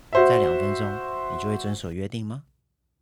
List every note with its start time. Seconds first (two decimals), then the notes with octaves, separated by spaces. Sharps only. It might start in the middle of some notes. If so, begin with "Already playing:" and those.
0.13 F#4 C5 E5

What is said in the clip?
在两分钟你就会遵守约定吗？”